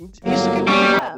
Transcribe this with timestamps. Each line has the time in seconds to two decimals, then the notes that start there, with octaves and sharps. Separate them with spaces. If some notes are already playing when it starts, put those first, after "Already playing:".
0.25 G1 F#3 A#3
0.67 B2 G3 A#3 C#4 C#5